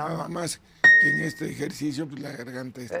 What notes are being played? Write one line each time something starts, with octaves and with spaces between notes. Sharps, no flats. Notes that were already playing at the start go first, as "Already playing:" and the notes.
A#6